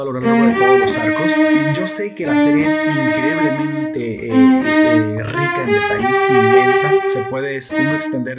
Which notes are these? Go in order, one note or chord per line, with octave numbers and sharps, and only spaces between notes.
A#3
G4
D#4
D4
D#4
C4
D#4
F4
G#4
G4
D#4